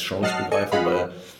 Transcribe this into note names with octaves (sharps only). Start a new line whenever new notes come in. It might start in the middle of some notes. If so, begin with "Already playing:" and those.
F#3 D#5 F#5 A5 F6 C7
A4 D#5 G#5 C#7
F4 G#4 D#5 F5 F#5 B5